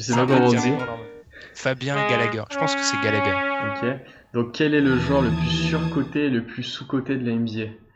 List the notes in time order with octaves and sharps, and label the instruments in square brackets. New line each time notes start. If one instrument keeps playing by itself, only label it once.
[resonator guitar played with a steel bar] B2 D#3 A#5
C#4 D#4 F#4
B3 D4
A#4
[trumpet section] G#3
C#4
[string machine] D#2 E3 A5 D#6 G#6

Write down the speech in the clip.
Je sais pas comment. Fabien Gallagher. Je pense que c'est Gallagher. Ok. Donc quel est le joueur le plus surcoté et le plus sous-coté de la NBA